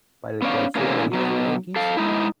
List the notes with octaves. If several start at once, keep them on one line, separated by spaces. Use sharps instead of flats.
B3 C#4 C#5 D5 F5
B2 D3 E3 G#3 A#3 C#4
B2 F#3
A4 F5
G#3 D#4 E4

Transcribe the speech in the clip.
para el clausura de la Liga MX.